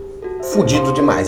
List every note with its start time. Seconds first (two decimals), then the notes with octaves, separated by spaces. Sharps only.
0.23 F#4 A4
0.40 C5 E5
0.52 D#4 E4 A4 C5
0.73 C#4 G4 F5 C6
0.97 D4 A#4 C#5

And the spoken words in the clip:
fudido demais.